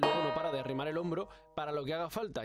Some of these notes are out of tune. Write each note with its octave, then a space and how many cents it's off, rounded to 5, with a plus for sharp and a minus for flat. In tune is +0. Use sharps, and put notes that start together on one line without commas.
D#3 +40 D#4 +0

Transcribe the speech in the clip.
luego no para de arrimar el hombro para lo que haga falta,